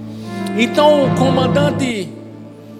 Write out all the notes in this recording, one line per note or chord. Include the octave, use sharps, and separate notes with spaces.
G3 F4
D#2 G#2 E3